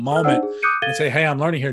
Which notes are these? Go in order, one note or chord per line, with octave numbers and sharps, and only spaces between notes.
A4 F6
D4 D#4 C5 D5 F#5 E6
G#4
D6 D#6 F#6 G6 C#7 D#7
A4 F5 G#6 A6 D#7 G7